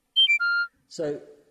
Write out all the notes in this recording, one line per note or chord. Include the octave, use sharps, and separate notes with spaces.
G7
D7
F6